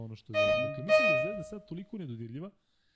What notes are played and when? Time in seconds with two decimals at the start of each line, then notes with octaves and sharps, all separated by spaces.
0.35 D#5
0.89 D#5